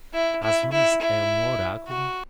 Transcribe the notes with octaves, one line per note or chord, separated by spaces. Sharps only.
E4
E4
E4
E4
F#4